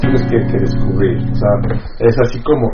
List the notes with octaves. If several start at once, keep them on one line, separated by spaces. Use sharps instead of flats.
G#2 B2 F3 B3 C#4 F4